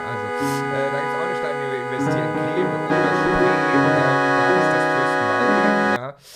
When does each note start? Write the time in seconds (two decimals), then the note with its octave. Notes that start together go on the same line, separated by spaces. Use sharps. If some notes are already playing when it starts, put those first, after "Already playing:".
Already playing: B3 G#4 B4
0.40 C#3
1.98 C#3
2.06 D#3
2.34 D#3
2.56 F#3
2.62 D#3
2.90 D#3 C#4 F#4 B4 D#5 G#5
2.97 F#3
3.04 D#3
3.11 F#3
3.18 D#3
3.26 F#3
3.32 D#3
3.40 F#3
3.47 D#3
3.73 C#3
3.84 D#3
3.95 C#3
4.49 F#3
4.56 D#3
5.40 B3
5.48 G#3
5.56 F#3
5.64 G#3